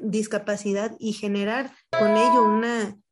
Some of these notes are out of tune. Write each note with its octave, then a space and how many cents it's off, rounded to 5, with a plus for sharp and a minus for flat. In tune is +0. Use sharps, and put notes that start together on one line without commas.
E4 +0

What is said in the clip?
discapacidad y generar con ello una